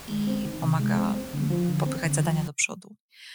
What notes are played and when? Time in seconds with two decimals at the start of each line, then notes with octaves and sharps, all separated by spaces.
0.09 G#3
0.27 C4
0.45 D#3
0.62 C3
0.79 G#3
0.97 C4
1.15 C4
1.33 D3
1.50 F3
1.68 D3
1.86 C4
2.03 D3
2.22 F3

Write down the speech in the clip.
i pomaga popychać zadania do przodu.